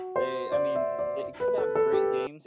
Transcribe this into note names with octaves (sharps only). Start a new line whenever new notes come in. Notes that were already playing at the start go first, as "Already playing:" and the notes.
Already playing: F#4
C5
D5
E5
D5
B4
A4
A4
G4